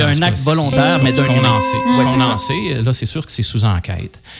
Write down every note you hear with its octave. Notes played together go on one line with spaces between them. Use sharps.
C4 C5
B5